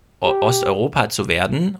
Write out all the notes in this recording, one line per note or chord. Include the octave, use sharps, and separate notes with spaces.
G4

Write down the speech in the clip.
Osteuropa zu werden.